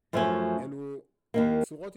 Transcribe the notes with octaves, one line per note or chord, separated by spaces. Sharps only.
F#2 F3 A3 C#4
D#2 D#3 A#3